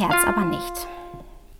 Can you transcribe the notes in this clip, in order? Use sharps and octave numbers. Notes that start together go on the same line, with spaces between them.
F4 F5